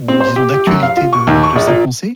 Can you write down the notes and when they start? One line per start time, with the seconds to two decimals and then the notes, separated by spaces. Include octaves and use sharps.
0.08 C4
0.20 C5
0.36 G4
0.54 G4
0.67 F#2
0.83 F5
0.97 F4
1.13 C#6
1.27 D#2
1.43 C#6
1.55 A#1
1.67 A#2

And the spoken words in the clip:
ou disons d'actualité de, de sa pensée.